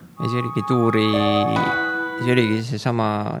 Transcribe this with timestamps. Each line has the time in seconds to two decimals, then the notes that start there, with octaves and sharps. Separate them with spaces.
0.17 G#5 C#6 D#6
1.13 D5 F#5
1.56 E4 B4 F#5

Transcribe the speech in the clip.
ja see oligi tuuri, see oligi seesama